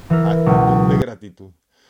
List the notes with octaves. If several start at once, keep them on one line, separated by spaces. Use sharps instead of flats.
E3 E4 A#4
C#2 B2 F#3